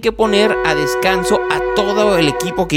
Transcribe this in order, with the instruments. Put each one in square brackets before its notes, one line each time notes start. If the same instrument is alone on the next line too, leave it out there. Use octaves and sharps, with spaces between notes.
[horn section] F#4 B4